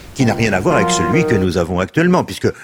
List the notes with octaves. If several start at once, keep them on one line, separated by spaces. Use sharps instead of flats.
C#2
F3 F#3 F4 A#4
D#3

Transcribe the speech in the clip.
Qui n'a rien à voir avec celui que nous avons actuellement, puisque